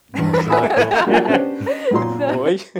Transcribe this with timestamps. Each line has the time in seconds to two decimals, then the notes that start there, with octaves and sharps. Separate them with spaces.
0.18 E2 G2
0.48 E5 F#5 G#5 B5 D#6 E6
1.07 F#3 G3 A#3 D4 F4 G4
1.28 B3 C#4 D4 G4 C5
1.91 F#2 A#2 C6